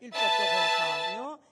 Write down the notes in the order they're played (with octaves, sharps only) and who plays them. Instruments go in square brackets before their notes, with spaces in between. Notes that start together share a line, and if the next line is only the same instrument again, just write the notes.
[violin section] B4 E5 G#5 A5 E6 A6